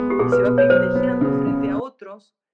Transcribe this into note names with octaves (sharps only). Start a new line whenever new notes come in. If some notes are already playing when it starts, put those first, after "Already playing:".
Already playing: G#3 B3
G4
B2 G#4
B4
B2
C#5
F#3 C5
B3
C#3
C#3